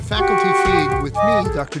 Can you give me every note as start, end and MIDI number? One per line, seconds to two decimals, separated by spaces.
0.16 1.01 66
0.16 1.01 67
0.16 1.01 78
0.16 1.01 85
1.15 1.40 75
1.15 1.40 80
1.15 1.40 86
1.40 1.58 68
1.40 1.58 69